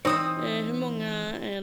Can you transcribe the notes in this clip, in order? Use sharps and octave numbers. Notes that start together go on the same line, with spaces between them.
E3 C4 D#4 C#5 D#6 E6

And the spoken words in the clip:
Eh, hur många är